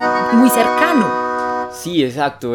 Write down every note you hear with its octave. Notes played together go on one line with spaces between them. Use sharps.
B3 D#4 F#4 F#5 A#5
A#5 C#6
G#5 B5
D#6
C#6
B5 D#6